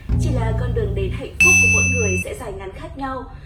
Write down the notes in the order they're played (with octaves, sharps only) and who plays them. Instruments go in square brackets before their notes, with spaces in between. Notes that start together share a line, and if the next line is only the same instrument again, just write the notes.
[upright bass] A#1 E2
[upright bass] F#2 [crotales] E7